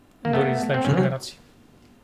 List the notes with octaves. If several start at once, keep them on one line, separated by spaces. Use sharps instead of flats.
A#3
A3 B3
C4
C#4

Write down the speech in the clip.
дори за следващите mm-hmm. генерации